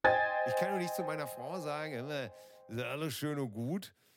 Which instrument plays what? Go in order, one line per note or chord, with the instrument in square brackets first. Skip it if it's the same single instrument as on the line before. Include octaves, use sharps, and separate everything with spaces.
[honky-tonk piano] C5 D#5 G5 G#5 G#6 A6